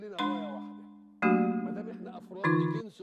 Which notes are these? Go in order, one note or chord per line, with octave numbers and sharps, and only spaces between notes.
G#3 D4 B5 C6
F#3 A3 A#3 D4 F#4 G4
D3 E3 D#4 F4 C#6